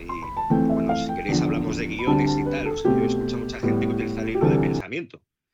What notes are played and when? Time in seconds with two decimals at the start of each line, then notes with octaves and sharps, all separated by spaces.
0.09 C6
0.22 B5
0.37 A5
0.50 F2 E3 A3 C4 G5
0.69 E5
0.89 F5
1.09 G5
1.28 E2 D3 F3
1.99 B5
2.06 D2 D3 G3 C4 A5
2.27 A5
2.46 B4
2.66 A4
2.85 B2 A3 C4 G4
3.63 A2 G3 B3
4.34 G4
4.41 D2 C3 E3 G3 A4